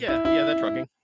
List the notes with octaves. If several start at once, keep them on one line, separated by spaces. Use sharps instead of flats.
E4
E4